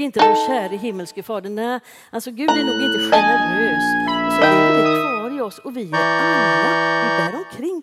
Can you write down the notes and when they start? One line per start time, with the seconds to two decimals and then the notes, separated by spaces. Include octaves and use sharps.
0.19 D#4 A4
2.48 A2 A#5 F#6
3.12 A#1 D#5 G#5 A5
4.08 E5 B5
4.42 D#3 D#5 G5
4.85 D#6
5.93 E3 D5 A#5 C#6 G6